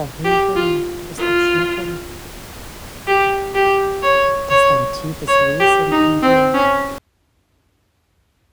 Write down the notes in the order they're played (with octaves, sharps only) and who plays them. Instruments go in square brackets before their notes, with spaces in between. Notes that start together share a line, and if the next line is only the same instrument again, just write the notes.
[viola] G4
F4
F4
G4
G4
C#5
C#5
C#5
G4
D#4
C4
C#4